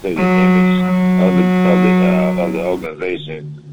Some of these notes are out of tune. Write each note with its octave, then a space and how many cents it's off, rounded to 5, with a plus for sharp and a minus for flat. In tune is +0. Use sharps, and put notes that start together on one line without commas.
F#3 -15
F#3 -20